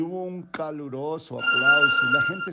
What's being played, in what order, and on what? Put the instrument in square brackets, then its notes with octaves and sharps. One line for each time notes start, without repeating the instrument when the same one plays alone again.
[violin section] F6